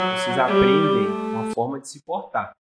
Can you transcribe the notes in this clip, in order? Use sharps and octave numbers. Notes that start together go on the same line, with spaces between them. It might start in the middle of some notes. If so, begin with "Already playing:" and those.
Already playing: F#3
G3
A3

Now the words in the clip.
Vocês aprendem uma forma de se portar